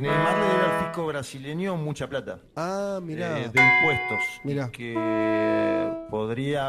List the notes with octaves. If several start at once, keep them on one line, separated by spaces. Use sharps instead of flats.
E3 G#3
F#4 B4 G#5 C7
E4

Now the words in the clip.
Neymar le debe al fisco brasileño mucha plata. Ah, mira. Eh, de impuestos. Mirá. Y que podría